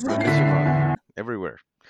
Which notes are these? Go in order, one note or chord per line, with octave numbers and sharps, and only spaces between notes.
A2
C7
D3 B6
D3
E2